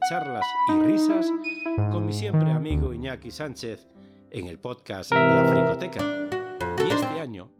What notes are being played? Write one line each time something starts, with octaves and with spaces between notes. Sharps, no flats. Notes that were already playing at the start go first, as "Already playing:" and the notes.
F#5
B5
D#4
E4
D#7
E4
G#2
D#3
D2
G#2 C3 E3 A#4 E5
D4
F#4
F2
F#4 A4
D4 D#4 C5
C4